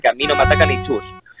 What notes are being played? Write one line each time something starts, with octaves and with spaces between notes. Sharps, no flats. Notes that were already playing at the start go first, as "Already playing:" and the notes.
F#2 F#4
F#2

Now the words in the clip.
que a mí no me ataca ni chus.